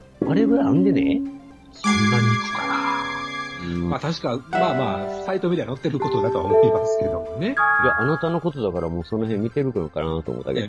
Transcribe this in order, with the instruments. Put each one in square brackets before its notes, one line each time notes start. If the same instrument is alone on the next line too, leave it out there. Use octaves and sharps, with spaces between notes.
[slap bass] C#4
[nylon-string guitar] G#3 F#4 F#5 [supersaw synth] D6 G#6 C7
[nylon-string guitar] C#3 B3
[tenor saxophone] G3 [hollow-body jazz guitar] E5 F#5
[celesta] G4 A5
A4 E5
G#5 C#6 D#6 F6 G#6